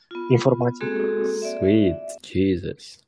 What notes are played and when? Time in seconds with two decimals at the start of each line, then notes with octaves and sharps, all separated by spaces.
0.11 B3 F4
0.80 G#3 A#3 C4 F#4 G#4 A4
1.42 D5 E5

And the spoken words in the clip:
informația. Sweet Jesus.